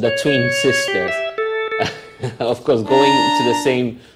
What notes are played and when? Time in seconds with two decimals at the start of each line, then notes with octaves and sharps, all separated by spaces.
0.05 C#5
0.26 C#5
0.88 G4
1.08 E5
1.38 A4
1.72 A4
2.87 D4 A#5